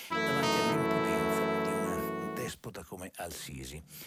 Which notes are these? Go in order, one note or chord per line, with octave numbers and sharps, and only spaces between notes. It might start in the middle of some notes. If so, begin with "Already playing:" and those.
F#2 E3 A3 E4
D#4
E4
F#4